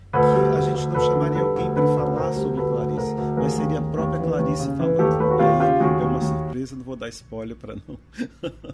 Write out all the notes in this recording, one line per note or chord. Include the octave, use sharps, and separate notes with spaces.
D2 A4 B4
G3
D2
D2
D2 A4 B4
D3
G3 A4 B4
D2
D3 A4 B4
D2
D2 A#4 C5
G3
D2 A4 B4
D2
A4
D2 G#4 A#4
D2
D#2 G#4 A#4
D#2
D#2
D#2
E3
D#2
C#3
E3
D#2 G4 A4
D#2 A4 B4
F#4
D#2 F4 G4
C#3 F4 G4
D#2 F#4 G#4
D#2
D#2